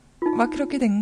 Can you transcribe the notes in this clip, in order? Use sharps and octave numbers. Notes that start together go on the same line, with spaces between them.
D#4 F4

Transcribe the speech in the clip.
막 그렇게 된